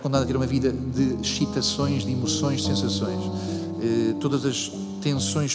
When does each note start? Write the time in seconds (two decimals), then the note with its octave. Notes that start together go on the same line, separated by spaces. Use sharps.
0.14 E2
0.56 C3
0.98 G#3
1.40 G#3
1.81 G2
2.24 D#3
2.65 G2
3.07 F#3
3.48 E3
3.90 D4
4.31 D4
4.73 G3
5.15 G2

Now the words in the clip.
condenado a ter uma vida de excitações, de emoções, de sensações. Eh, todas as tensões